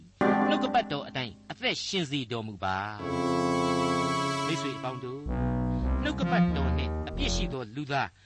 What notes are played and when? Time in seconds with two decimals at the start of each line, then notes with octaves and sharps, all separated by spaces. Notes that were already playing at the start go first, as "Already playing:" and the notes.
0.21 G#3 C4 D4 F#4 G4 D5
3.00 F2 C#3 E4 C#6
5.26 B1
5.81 C2
6.22 F3
6.48 D#2
7.14 F1